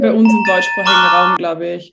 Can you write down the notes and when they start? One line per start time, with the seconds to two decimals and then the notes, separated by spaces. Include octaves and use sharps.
0.25 A#5
0.45 A6 D#7
0.85 A5 A#5 C#6 D6 F6 F#6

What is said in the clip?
bei uns im deutschsprachigen Raum, glaube ich.